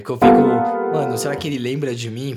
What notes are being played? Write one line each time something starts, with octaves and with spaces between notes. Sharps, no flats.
G3 A#3 B3 F4 A4 A#4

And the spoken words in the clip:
Porque eu fico, mano, será que ele lembra de mim?